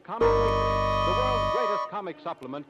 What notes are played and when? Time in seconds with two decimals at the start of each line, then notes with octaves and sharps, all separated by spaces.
0.21 G1 A#4 D5 D#5 B5 C#6